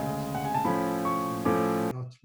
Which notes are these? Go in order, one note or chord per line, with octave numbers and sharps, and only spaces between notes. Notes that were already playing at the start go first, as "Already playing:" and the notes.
Already playing: D2 C#3 G#3
F#5
G#5
A5
A2 F3 A3 C#4 B5
C#6
A2 F3 A3 C#4 D6